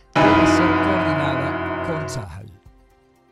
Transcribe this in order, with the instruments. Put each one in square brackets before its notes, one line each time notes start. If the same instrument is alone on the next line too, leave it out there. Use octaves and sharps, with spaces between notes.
[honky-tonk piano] F1 F#2 E3 D#4 B4 G#5